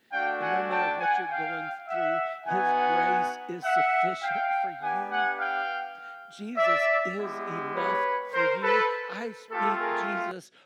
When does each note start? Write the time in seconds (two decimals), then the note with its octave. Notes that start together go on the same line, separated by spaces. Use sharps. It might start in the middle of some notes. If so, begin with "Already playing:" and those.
0.12 A3 D4 F#4 F5 G5
0.41 F#5 G#5
0.71 G5 A5
1.00 F#5 G#5
1.29 F5 G5
1.88 E5 F#5
2.47 B3 D#4 F#4 F#5 G#5
3.64 E5 F#5
4.23 F5 G5
4.82 B3 D4 G4 F#5 G#5
5.11 F#5 G#5
5.40 F5 G5
6.57 D5 E5
7.16 G#3 B3 E4 G4
7.75 B4 C#5
8.33 A#4 C5
8.62 A4 B4
9.51 A3 C4 F4 G4 A4
9.80 G#4 A#4